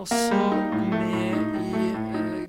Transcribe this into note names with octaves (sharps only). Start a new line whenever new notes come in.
A#3
G3
D#4
A2
A3
A2
D#4
A2
A3
A2
D#4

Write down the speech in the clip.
også med i eh,